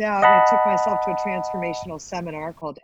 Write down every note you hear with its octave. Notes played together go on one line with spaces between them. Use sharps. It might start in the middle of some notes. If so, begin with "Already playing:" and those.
D#5 F#5 A5 B5